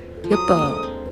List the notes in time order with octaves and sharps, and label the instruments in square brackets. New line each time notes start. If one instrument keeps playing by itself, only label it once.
[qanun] F3
[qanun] F#3 [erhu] D#6
[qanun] G#3 A#3
C4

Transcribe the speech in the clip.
やっぱ